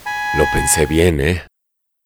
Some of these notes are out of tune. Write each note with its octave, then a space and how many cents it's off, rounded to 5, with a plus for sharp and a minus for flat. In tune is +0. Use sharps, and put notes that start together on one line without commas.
G#5 +10 B5 +0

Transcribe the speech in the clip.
Lo pensé bien, ¿eh?